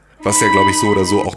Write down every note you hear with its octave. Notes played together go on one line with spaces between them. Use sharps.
D#4 B5